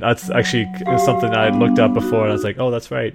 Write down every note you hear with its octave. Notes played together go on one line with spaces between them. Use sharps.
F#3
F#4 G4 F5
G3 B3 D4
D#4 F#4